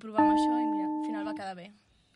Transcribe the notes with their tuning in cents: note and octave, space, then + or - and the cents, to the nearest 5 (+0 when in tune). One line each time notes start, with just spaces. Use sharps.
D#4 -30 A5 +0